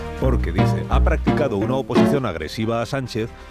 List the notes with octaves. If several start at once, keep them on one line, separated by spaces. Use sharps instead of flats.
B1
A#2 G3 A#3
B1
A#2 G3 A#3
A2
F#3 A3 C#4 F4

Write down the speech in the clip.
porque, dice, ha practicado una oposición agresiva a Sánchez